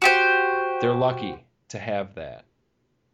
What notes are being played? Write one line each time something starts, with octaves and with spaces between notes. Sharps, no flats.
F#4 G4 C5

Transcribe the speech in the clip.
They're lucky to have that.